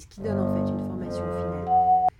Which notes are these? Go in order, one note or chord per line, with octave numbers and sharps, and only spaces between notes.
G1
F2
F#5